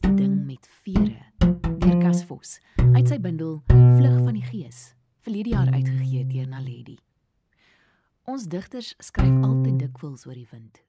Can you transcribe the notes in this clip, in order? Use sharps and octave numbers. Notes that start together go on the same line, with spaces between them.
G3
G#3
F3
E3
F#3
F3
B2
B2
C3
C3